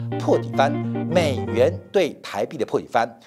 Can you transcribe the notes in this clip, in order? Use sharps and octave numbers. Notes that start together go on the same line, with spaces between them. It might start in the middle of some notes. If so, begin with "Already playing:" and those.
Already playing: A#2
D4 G4
A#3
F4 A#4
A#2 F4
D4
F4
A#3
D4 G4
A#4
G2 D4 G4
G4
G2 F4 A#4